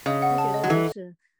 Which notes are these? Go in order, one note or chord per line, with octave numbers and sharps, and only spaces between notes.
C#3 D#5
F#5
A5
D#5
F#3
E3 A4